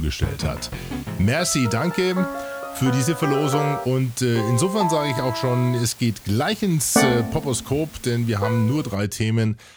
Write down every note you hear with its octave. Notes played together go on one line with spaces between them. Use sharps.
G2 C#3
D3 E3 A3 A#3
A#1
F1 B2
C#2 B3 C#4
G#2 C3 E3 F3
E5
A#4
A5
C#4
F5
D#5
B3
G4
E5
A#3
G4 C5
E4 A5
A3 A#3 C4 D5 F#5
B4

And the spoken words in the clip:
gestellt hat. Merci, danke für diese Verlosung und äh, insofern sage ich auch schon, es geht gleich ins äh, Poposkop, denn wir haben nur drei Themen,